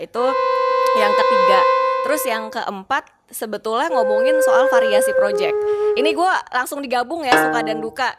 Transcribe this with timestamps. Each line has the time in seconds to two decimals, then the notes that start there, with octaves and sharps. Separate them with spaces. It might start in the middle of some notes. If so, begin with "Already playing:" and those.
0.19 B4 C5
3.89 C5
5.31 G#4
7.32 D#3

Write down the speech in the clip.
Itu yang ketiga. Terus yang keempat sebetulnya ngomongin soal variasi project. Ini gue langsung digabung ya suka dan duka.